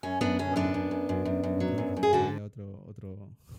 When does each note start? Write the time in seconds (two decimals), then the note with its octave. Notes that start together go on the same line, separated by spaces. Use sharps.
0.03 F#2 C#4
0.21 F#2 B3 D4
0.39 D3 C#4
0.56 F#2 B3 D4
0.74 F#2
0.91 F#2
1.09 F#2
1.25 F#2
1.43 F#2
1.60 F#3
1.78 F#2
1.96 F#2
2.03 G#4
2.13 D3 F#4 A4